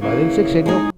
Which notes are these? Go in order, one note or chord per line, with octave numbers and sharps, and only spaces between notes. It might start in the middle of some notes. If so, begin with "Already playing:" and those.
Already playing: C#3 E3 A#3
G#3 D#4 G#4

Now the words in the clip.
va del sexenio